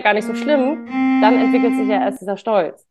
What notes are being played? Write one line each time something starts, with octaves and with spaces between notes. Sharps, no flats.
A#3
C4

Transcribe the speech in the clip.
gar nicht so schlimm, dann entwickelt sich ja erst dieser Stolz.